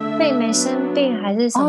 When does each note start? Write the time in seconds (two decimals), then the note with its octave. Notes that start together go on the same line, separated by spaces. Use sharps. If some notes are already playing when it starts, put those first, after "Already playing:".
Already playing: D3 A3 D4 E5
0.42 F#3 B3 D4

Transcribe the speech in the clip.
妹妹生病还是什么？